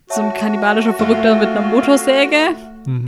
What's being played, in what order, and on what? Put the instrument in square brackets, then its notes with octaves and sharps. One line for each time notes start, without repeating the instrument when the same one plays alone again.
[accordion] F#4 [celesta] C#5 E5 A5
[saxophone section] G#3 C4 F4 [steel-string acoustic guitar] A3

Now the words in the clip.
so ein kannibalischer Verrückter mit einer Motorsäge. Mhm.